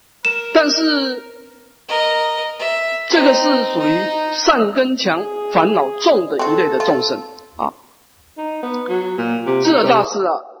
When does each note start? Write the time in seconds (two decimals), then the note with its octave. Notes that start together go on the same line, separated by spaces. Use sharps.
0.25 A#4 E7
1.88 A#4 D#5
2.59 E5
3.11 C4 D#4
3.78 D#4
5.17 G#4
6.39 C4 F#4 A4
6.80 F4
8.38 D#4
8.63 B3
8.89 F#3
9.18 A#2
9.46 C3
9.65 D#4
9.83 C3